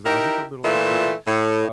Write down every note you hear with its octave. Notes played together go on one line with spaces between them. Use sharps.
D#4 E4 G4 A#4
A#2 E3 A3 F4
A2